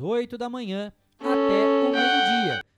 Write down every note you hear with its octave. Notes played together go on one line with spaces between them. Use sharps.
C#4 A4
F#5 G5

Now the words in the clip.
8 da manhã até o meio-dia,